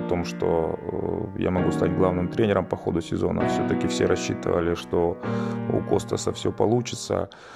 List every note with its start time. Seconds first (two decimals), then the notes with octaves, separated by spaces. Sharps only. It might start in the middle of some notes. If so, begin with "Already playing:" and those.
Already playing: F3 A#3 D4
1.57 D#3 F#3 A#3 C#4
3.40 B2 F#3 B3 E4
5.23 A#2 G3 A#3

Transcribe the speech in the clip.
том, что э, я могу стать главным тренером по ходу сезона. Все-таки все рассчитывали, что у Костаса все получится.